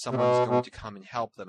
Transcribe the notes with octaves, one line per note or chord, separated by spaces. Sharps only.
C3
B2
B2